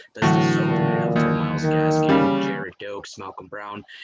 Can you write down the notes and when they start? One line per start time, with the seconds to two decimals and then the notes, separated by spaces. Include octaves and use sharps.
0.22 A2 D3 E3 F#3 F#4
0.67 A#2
1.16 D#2 A#3
1.63 D#3
2.09 C#3 G3 C#4